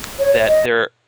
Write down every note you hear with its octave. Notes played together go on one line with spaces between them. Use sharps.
C#5
D#5